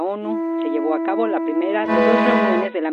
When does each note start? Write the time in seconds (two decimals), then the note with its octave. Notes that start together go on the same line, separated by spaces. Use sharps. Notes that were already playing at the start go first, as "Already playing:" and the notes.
0.22 E4
1.88 G#3 A3 B4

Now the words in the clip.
ONU, se llevó a cabo la primera de dos reuniones de la